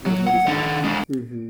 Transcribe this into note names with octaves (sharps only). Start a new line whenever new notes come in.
F#3
F#5
D#3 D4
G#3 D4